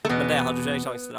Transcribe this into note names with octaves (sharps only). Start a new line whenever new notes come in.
A3
E2 B2 B3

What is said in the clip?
Men det hadde ikke jeg sjanse til.